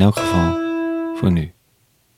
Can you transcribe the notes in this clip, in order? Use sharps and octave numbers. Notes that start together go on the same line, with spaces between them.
E4